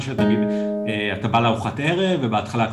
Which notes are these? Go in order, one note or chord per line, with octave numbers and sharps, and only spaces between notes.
G#3 D#4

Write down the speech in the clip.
של נגיד, אה, אתה בא לארוחת ערב ובהתחלה